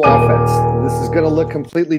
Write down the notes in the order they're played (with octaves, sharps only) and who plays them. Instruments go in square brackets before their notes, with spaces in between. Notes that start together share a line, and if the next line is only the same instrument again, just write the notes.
[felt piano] D#1 A#4 G#5 D6 D#7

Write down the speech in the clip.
offense. This is going to look completely